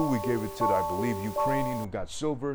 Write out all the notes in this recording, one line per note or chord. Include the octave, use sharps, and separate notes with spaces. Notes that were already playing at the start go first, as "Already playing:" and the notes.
Already playing: D5 A5 C#6
G4
D5 A5 C#6
G4
D5 A5 C#6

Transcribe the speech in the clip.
We gave it to, the, I believe, Ukrainian who got silver.